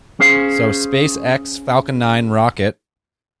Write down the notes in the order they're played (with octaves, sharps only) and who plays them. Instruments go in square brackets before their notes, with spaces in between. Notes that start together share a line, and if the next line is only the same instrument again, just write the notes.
[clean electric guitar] C#4 G#4 C5 F5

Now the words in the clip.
So SpaceX Falcon 9 rocket.